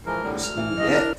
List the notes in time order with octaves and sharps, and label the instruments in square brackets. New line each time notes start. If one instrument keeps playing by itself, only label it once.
[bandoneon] E3 F3 [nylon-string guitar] G#3 [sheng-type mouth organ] A#4
[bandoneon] A2 D3 G3
[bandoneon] D2 [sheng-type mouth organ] F6
[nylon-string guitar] E3
[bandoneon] G2 [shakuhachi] D#5
[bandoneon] D4 [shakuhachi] A#4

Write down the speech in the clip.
this school debt.